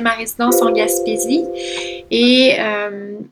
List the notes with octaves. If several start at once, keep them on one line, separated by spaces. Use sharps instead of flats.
F4 G4 B4 C5 F5